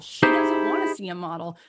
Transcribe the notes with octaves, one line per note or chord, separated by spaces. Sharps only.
D#4 E4 G4 G#4 C5